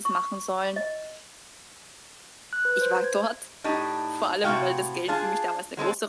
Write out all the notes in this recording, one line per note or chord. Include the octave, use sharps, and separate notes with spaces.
C#6
D#5
F#6
B4
C5
G#6
A2 D4 D#4 G4
A2 C3 D4 F#4 F5 G5
D4 F4 G#4
F#3 G#3 C4 A4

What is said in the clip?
es machen sollen. Ich war dort, vor allem weil das Geld für mich damals eine große